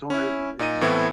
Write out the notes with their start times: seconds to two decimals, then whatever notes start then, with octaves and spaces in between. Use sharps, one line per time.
0.10 C#4 E4
0.59 A#2 D#4 D#5 D#7
0.81 A2 E3 A3 B3 C4 E4